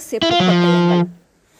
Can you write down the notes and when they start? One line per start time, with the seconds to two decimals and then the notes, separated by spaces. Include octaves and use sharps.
0.22 E4
0.31 F4
0.40 F#3
0.49 F3